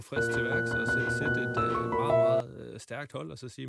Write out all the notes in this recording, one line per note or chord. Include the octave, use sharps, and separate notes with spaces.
A#2 F#6
F#6
A#2 F#6
F#6
B2 F#6
F#6
B2 F#6
A#2 E6
C#6
A#2 B5
E5